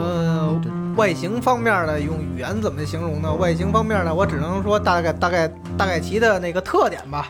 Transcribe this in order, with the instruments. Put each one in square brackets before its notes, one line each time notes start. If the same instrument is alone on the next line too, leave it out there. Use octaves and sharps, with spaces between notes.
[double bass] E3
F3
C3
A#2
F2
F#2
G2
F#2
E2
E2
F2
E2
F2
F2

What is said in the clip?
呃外形方面呢，用语言怎么形容呢？外形方面呢，我只能说大概大概大概其的那个特点吧。